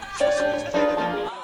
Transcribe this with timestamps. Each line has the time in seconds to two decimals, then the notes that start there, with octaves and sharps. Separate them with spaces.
0.20 C#5 D5 G5
0.38 D4 G4
0.54 C#5
0.74 D4 D#4 F4 G#4 B4
0.97 F3 A#3 F4 A5
1.13 G#4